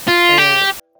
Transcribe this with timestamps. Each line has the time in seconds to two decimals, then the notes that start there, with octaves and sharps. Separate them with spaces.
0.08 F4
0.38 G4